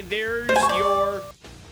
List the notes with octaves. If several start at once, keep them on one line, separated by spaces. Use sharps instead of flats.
C5
G#5
C#6
D5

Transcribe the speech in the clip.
There's your